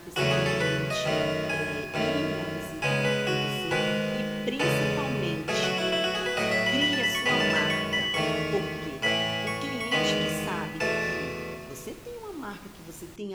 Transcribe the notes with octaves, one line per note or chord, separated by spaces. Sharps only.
E2 C#3 F#3 A3 F#4
G#4
A4
B4
D#5
F#2 D#3 A3
G#5
F#2 D#3 A3
C#3 G#3 B3 G#5
B4
F#4
G#2 D#3 G#3 B4
E2 C#3 G#3 B3 A4
B2 F#3 A3 G#4
F#4
E4
E4
F#4
G#4
B4
A2 F#3 A3 D#5
E5
B5
B5
A5
B5
C#6
F#2 D#3 G#3 B3 B5
A5
A5
B5
C#6
B5
E2 D#3 A3 C#6
A2 E3 A3 B5
C#6
C#6
E2 D#3 G#3 B3 B5
E2 B2 A3 A5